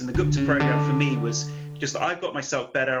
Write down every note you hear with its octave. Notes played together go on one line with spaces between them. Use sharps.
D3
C#3
D3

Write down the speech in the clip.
And the Gupta program for me was just I've got myself better.